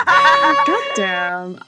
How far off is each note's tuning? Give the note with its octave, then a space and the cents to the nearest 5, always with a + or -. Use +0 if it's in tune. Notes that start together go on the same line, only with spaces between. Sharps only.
C#5 +20
C#5 +15